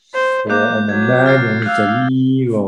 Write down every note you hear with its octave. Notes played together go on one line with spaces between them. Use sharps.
C5
A#3 D6 F#6 G6
F#3 G#6
F6 A6 C7
F5 E6 F#6